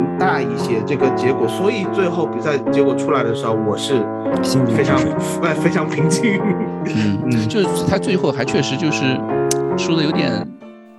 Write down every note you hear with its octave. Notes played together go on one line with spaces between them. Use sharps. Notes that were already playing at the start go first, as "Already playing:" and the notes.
Already playing: F2 F4
C#3
F#2
A2 F#4
A2
A2 F4
A2
C#3 C#4
C#3
A2
A2
C#4
F#2 C4
C#4
D#3
D#4
C#4
D#4
F#2
D#3
C3 A#4
F2
D#3
D#3
F2 A4
C#3
A2
A2
C#3 F4
F#2
F2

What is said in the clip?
大一些这个结果，所以最后比赛结果出来的时候，我是心如非常非常平静，嗯，嗯就是他最后还确实就是输的有点